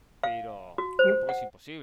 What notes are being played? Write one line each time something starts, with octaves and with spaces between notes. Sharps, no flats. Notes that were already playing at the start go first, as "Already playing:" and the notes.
F5
F#4
C5
F#5